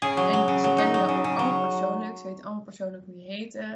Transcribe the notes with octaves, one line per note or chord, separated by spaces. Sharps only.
C#3 G#4
F#3
F#3
C#3
F#3
D#4
F#3
C#3
C#3
F#3